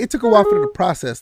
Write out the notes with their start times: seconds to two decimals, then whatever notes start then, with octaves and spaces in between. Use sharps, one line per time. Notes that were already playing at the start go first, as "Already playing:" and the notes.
0.24 A#4
0.34 G4
0.45 G#4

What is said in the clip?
it took a while for them to process